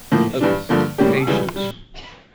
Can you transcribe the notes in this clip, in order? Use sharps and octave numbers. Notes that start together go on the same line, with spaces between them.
A2 F3 A#3
G2 E3 G3 D4
G2 D3 F3 A#3
A2 G3 A#3 C#4 G4
C#2 C#3 E3 G3
G3